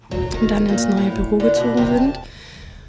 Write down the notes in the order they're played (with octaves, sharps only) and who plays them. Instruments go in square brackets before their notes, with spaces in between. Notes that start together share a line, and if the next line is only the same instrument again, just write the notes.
[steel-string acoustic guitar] F#3
D#3
A#2
A2
D3
B2
C3
A5